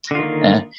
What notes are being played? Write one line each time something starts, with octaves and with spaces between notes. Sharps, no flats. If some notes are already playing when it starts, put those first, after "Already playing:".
D3 D#3 A#3 F4